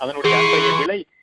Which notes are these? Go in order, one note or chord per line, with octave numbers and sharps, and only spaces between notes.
E3 G#4 C6 C#6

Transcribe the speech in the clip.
அதனுடைய அன்றைய விலை